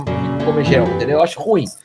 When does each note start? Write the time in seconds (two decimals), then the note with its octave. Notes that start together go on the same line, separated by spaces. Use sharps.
0.07 A#2 C#3 F#3
0.40 D3 A#3 C#4
0.65 E3 F#3 B3 F4
0.85 G4 B4